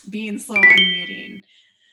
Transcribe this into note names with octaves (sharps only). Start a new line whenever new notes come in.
D7
B6
C#7
G7